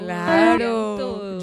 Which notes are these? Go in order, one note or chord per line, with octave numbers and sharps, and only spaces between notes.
E4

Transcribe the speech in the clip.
Claro, ¿Hacían todo?